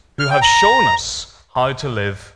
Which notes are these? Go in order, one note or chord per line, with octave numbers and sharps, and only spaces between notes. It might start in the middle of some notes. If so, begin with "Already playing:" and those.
F6
G5
A#5